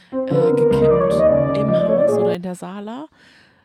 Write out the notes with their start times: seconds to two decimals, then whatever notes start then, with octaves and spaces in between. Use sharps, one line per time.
0.12 C4 C5
0.31 D3 B4
0.41 A#4
0.51 B3 A#4
0.71 C#2
0.82 D#5
0.91 F3 D5
1.00 C#5
1.10 D#2 D5
1.19 D#5
1.30 C#3 D5
1.49 C#3
1.68 F3 D#5
1.79 D5
1.88 A3 C#5
1.99 D5
2.08 A#2 G#4